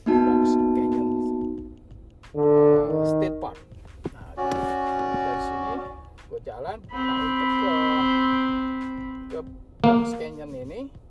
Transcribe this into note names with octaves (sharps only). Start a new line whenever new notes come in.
A#3 B3 D#4 F#4 A5
D3
D#3
C#4 F#4 D5
C4 B5
A#3